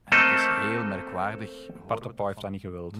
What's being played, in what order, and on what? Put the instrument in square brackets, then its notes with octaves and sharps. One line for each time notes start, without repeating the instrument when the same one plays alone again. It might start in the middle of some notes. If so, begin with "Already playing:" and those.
[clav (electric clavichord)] A3 A#3 C4 A4 D#5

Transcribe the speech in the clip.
En het is heel merkwaardig. Horen Bart de Pauw heeft dat niet gewild.